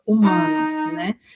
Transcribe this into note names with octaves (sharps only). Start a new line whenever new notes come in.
D#4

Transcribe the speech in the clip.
humano, né?